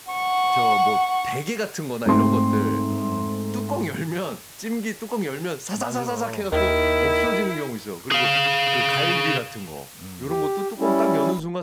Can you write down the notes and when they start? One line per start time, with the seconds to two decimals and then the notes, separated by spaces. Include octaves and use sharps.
0.11 F#5 C#6
2.06 G#2 A3 C4 C6
6.52 D#2 D#3 E4
8.11 G#4 F5
10.30 G4
10.79 G3 C#4 E4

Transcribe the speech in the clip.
저 뭐, 대게 같은 거나 이런 것들. 음. 뚜껑 열면 찜기 뚜껑 열면 사사사사삭 해갖고 없어지는 경우 있어요. 그리고 그 갈비 같은 거 음. 이런 것도 뚜껑 딱 여는 순간